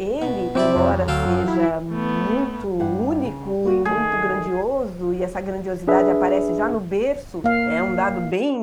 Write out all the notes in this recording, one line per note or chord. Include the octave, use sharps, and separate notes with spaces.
B2
C3 C4 E4 C5 D5 D6
F2
D2 F#3 A4 F5 G5
F#2
E4
A3 B3
G2 F#5
C#3
A#3 F#4
D#3 A3 G#4
D4 G#4 B4 E5
A#3 F5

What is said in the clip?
ele, embora seja muito único e muito grandioso, e essa grandiosidade aparece já no berço, é um dado bem